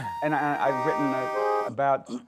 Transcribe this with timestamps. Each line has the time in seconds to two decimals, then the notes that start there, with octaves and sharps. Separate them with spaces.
0.04 A#5
0.34 A#4
0.64 D#4 G4
1.35 G#4 C5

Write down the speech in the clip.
and I, I've written uh about